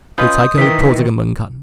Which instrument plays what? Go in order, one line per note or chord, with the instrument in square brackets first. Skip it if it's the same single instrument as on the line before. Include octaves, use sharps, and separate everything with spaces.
[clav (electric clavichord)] C#4 F4 B4 [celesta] D#5 C6 G6 [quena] D#6
[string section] D#3 [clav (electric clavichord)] E3 G5 [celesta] B6